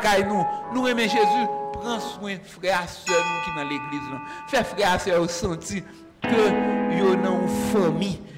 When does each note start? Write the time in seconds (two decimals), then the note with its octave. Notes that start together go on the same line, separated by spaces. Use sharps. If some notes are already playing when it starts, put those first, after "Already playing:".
0.19 A4 G#5
0.63 G2 E3 B4 C#5
1.02 C#3 G#5
1.85 F#2 A3 B3 D4
3.07 A5 D6 F#6 B6 D#7 E7
6.24 G#3 B3 C4 D#4 E4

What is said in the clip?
kay nou. Nou eme Jésus, pran soin frè a sè nou ki nan l'eglise nan. Fè frè a sè ou senti ke yon nan ou fami.